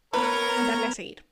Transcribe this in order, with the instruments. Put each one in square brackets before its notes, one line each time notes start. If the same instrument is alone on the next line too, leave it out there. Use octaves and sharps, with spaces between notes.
[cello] B3 [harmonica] A#4 C#5 A#5 [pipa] B4